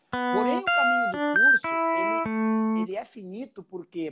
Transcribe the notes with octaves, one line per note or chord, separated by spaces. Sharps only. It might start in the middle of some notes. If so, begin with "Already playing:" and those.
B3
F5
D4
G6
E4
A3